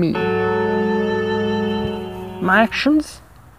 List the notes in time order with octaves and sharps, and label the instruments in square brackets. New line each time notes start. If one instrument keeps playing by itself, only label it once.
[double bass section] G#2 G#3 [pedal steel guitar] F#3 [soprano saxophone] A4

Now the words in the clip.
me my actions,